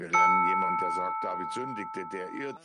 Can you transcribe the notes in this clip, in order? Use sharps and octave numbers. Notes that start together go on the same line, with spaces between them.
A5 E6 C#7